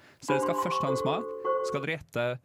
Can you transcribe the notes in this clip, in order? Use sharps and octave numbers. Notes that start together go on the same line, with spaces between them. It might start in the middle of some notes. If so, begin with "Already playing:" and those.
D4 G4 C5 B5
C6
C6
C#6
F#4 A4 C5
F#4 A4 C5 C#6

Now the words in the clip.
Så dere skal først ha en smak. Skal dere gjette